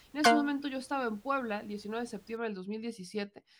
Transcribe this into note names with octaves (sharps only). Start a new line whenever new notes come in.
A#3 F5 C6 F#6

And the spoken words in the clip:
En ese momento yo estaba en Puebla, el 19 de septiembre del 2017.